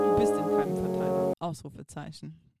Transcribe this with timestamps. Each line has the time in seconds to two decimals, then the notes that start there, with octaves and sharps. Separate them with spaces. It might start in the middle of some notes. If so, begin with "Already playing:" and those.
Already playing: G#2 G#3 D4 G#4
0.62 F#2 C#3 F#3 A3